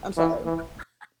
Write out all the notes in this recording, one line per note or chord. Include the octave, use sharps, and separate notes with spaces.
E3
E3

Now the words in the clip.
I'm sorry.